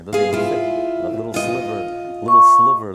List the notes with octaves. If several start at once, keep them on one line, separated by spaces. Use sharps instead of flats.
G#4 F5
E4 F4
F4 D#5
C#6